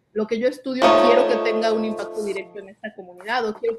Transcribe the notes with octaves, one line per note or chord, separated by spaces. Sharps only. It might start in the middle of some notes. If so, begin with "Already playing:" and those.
F3 A3 D#4 C#5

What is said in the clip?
lo que yo estudio quiero que tenga un impacto directo en esta comunidad o quiero